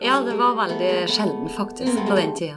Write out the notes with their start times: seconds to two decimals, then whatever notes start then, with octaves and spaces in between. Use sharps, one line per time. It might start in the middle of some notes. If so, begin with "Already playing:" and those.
Already playing: G3 A3
0.30 G#3 A#3
0.69 A3 B3
0.89 G#3 A#3
1.08 A3 B3
1.86 A#3 C4
1.96 A3 B3
2.06 G#3 A#3
2.16 G3 A3